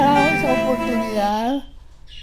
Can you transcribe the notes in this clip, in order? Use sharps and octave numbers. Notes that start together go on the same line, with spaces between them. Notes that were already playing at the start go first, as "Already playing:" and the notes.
Already playing: E2 D3 G3 A#3
G4 G5
A#2 A3 C4 E4 E5
E4 E5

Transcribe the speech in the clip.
dado esa oportunidad.